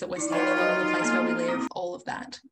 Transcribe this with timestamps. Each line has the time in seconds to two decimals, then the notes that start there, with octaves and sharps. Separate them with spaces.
0.16 D#4 E4 D5
0.32 F4 B4 C#5 D5 E5 G5
0.58 F#3 D#4
1.01 A#3 B3 A4
1.48 C4 E4 D#6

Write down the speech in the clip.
that we're standing on, the place where we live, all of that.